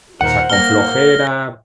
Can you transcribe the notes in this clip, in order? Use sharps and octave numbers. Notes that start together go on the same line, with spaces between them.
D#2 A#2 A#4 C5 F#5 C#7
A#3 F6 A#6 G7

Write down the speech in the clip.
o sea, con flojera,